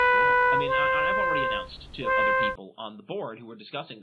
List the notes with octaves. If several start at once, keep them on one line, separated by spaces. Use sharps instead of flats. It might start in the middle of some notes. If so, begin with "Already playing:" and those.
Already playing: B4
C5
C5